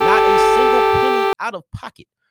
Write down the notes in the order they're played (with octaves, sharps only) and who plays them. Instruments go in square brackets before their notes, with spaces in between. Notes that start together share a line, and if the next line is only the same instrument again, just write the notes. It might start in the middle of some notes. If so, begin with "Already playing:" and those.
Already playing: [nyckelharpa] G4 [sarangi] A4